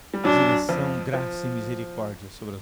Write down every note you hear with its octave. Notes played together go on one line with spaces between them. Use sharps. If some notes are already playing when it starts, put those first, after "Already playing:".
G3
F#2 F#3 D4
F2 F3
F3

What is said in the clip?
direção, graça e misericórdia sobre as